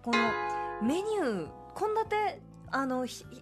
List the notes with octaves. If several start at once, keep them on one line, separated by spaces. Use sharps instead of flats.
F4 G#4 B4 G#5